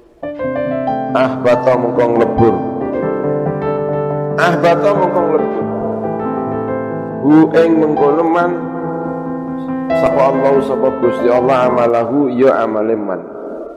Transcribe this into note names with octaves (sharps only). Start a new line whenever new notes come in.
D4 D5
C5
C3
D5
C3
E5
A3 G5
C3
C3
C3 A5
C3
D4
A3 G5
C3 G5
C3
D4 G4
C5
G3 A4
D3 C5
G3 G4
A4
D4
A4
D3 A4
D3
G3
D3
D3 A4
G3 C5
D4 A4
A3 G4
A2
A2
E3 G4
A4
C4
G4
A2
A4
C4 C5
E3
A3
E3
A3
A3
E3 G5
E3
C4
C4
E3
C4
C4
C4
C4
E3 E5
E3 D5
C4 C5
A3 A4
A4
A3
A4
C4
C5
C4 D5
G5
E3
A5
A3
C6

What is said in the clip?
Ahbata mengkong lebur. Ahbata mengkong lebur. Hu ing mengkono man sapa Allah sapa Gusti Allah amalahu ya amaleman